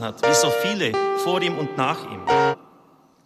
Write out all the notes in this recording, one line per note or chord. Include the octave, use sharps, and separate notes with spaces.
A#4 D5 F5
G4
C#3 A#4 F#5 A#5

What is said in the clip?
hat, wie so viele vor ihm und nach ihm.